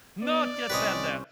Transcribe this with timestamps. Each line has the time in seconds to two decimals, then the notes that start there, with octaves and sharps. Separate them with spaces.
0.23 B3 D5
0.70 C2 G3 C4 C#4 B4 C#5 D#5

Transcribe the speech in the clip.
Mörkrets välde.